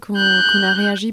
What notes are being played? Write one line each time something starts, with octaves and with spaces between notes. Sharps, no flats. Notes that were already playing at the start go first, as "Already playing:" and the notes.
F#6 G6